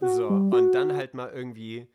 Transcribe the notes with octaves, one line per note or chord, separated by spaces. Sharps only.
F#4
G3
F#4